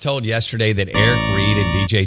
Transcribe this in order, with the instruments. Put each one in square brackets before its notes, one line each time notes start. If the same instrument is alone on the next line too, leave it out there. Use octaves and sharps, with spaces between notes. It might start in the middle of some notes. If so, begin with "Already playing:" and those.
[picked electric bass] A1 [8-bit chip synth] D5 A#5 C#6